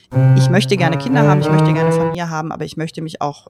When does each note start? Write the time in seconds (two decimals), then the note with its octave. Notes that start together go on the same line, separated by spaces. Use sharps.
0.13 C3
0.77 C#3
1.10 D3
1.42 D#3
1.75 E3